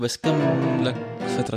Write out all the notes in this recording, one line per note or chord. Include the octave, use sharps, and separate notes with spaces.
A#3 D#4 E4 F#4 A#4 B4
A#2 E3 F3 A3 E4 D5
D#3 E3 G#3 D4 E4
A#2
A#3
G3 B3 D4 F4 G4